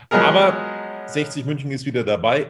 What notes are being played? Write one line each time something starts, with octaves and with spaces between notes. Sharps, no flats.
F3 F#3 G#3 B3 G#4 A#4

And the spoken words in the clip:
aber 60 München ist wieder dabei.